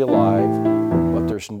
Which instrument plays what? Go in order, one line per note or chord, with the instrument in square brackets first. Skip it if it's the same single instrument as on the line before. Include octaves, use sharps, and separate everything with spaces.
[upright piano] D4
A2 E3 E4
G4
E4
E2 E3 E4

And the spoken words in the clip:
alive, but there's,